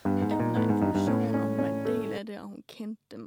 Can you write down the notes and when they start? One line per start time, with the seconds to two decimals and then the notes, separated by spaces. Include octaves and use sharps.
0.05 G2 B3
0.22 G#2
0.31 D#4
0.39 A#2
0.56 A2 B3
0.69 G#2
0.82 G2 D#4
0.95 G2
1.07 A2 C#4
1.34 C#4
1.59 C#4
1.85 A3